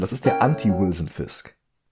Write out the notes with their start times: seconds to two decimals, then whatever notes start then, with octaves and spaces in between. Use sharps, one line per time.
0.25 C#4 E4 A#4 G5
0.41 A2
0.68 F#3